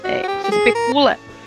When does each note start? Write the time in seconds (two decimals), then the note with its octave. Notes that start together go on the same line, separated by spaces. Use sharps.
0.04 F#4
0.23 F#4
0.28 G4
0.44 G4
0.52 G#4
0.75 A#4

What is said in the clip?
é, se especula